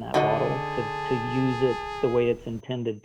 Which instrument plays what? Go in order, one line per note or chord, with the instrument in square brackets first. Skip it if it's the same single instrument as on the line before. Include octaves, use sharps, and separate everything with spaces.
[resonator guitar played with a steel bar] D3 [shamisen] D#4 F#4 D#5 [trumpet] G#4 [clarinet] A5